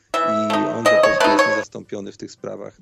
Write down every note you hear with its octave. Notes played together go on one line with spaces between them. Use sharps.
E3 E5
A3 D#4
E3 D#5
C#5
A3 D#4 B4
C#5